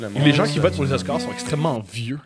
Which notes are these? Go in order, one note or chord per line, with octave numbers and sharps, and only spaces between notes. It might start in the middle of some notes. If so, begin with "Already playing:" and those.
D3
F#2
B3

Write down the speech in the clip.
le Et monde les gens aime qui ça, votent pour les. Oscars sont extrêmement vieux.